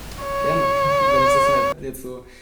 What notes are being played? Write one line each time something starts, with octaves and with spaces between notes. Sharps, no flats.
C#5